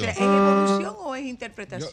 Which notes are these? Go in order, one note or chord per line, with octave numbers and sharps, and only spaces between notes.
G3